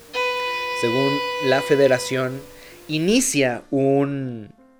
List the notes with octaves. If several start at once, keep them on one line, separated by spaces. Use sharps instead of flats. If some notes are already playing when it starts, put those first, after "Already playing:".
B4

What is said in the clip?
Según la federación, inicia un,